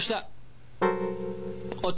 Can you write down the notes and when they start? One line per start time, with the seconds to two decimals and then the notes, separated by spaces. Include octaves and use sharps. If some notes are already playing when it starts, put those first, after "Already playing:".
0.82 F#3 G3 F#4 A4 A#4 C5